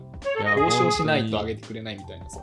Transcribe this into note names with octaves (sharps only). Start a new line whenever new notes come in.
C#5
A4
D#5
G#4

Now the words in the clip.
いや交渉しないと上げててくれないみたいなさ。